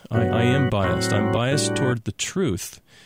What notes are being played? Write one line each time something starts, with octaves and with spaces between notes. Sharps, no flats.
G2 F#3 B3 F#4
A2 F#3 C4 F#4
A2 G3 D4 F#4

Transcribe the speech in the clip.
I, I am biased. I'm biased toward the truth.